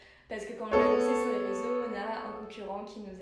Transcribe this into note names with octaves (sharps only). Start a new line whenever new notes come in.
B3 A4 C#5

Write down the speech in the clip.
Parce que quand on l'a annoncé sur les réseaux, on a un concurrent qui nous